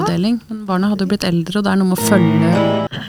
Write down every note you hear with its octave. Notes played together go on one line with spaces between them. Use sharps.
A2 E3 A#4
G3 G#3 E4